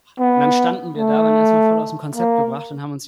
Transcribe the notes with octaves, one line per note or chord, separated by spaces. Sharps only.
B3
A3
A#3